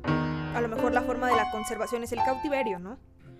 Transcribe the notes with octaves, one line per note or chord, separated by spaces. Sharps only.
E2 D#3
C4 D4
F#5 C6 C#6
G5 A5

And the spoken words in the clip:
a lo mejor la forma de la conservación es el cautiverio, ¿no?